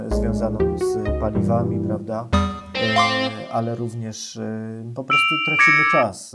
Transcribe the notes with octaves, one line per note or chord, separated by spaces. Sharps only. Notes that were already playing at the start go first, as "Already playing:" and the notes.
A#1 A2 G#3 D4
D#2 F3 G4
F#4
C#2 G#2 D#5
G2 A#2 E3 G3
E2 G3 D#6
C4
F5 C6 D6
E6 D7 F7
D6 G#6 A#6 C#7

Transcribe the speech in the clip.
związaną z paliwami, prawda? E, ale również e, po prostu tracimy czas